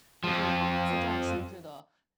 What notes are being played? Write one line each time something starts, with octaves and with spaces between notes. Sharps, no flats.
F2 F3